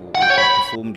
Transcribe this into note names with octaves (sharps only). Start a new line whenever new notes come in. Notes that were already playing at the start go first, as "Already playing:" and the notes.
F#5
G5
C#5
B5